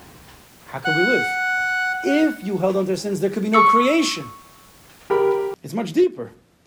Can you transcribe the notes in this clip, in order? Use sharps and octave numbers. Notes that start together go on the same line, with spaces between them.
F#5 F#6
C#6 E6 C#7
G4 A#4 B5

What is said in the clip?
how could we live? If you held on to sins, there could be no creation. It's much deeper.